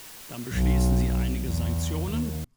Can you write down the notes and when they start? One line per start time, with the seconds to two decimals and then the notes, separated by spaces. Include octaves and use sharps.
0.53 B1
1.44 E2
2.10 D#2